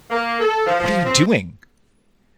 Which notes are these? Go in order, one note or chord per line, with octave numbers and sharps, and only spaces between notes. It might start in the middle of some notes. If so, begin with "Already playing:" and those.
A#3
A4
F3
F3
C4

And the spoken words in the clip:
what are you doing?